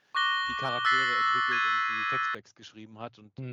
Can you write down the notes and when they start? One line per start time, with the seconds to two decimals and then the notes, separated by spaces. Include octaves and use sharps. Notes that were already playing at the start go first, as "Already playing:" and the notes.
0.15 C#6 D6 F#6 A#6 G7
0.85 E6 F#6 A6 B6 C7
1.51 G#6 D#7